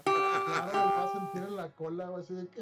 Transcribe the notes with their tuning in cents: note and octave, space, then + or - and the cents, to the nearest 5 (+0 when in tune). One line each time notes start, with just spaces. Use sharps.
G4 -10
G4 +10